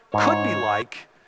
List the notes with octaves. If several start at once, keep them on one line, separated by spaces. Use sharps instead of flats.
G#2 C#5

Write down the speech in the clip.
could be like